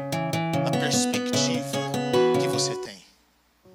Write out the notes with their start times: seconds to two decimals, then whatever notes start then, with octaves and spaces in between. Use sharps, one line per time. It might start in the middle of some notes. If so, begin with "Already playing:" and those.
Already playing: C#3
0.12 E3
0.33 E3
0.53 C#3
0.73 B3
0.93 B3
1.14 B3
1.33 C#3 B4 E5
1.54 C#3
1.73 C#3 G#4 C#5
1.94 B3
2.13 E3 F#4 B4
2.34 C#3
2.53 C#3